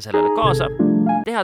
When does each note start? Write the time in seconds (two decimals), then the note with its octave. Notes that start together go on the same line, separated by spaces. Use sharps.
0.14 D#4 G#4 A#5
0.42 G#1 C3 A4 G#6
0.79 F3 G3 A3 D4 F4
1.06 F5 G#5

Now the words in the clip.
sellele kaasa, teha